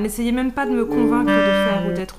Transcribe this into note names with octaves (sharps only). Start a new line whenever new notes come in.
G#4
D3 D4
G3
F3